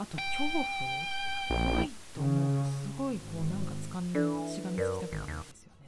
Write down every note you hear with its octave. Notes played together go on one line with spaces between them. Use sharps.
G5
A#1
C#3
G#1
E3 D4 A4 D5
F#2 A#4 B4 D5
G#1
D#2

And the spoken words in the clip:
あと恐怖。怖いと思うとすごいこうなんかつかみしがみつきたくなるんですよね。